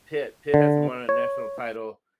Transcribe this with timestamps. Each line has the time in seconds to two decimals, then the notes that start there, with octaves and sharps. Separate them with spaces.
0.54 D3
1.09 C#5